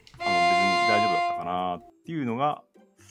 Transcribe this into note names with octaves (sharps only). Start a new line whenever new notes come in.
F4 F5